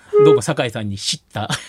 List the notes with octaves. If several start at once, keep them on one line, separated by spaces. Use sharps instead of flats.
G#4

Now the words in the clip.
どうも酒井さんに知った、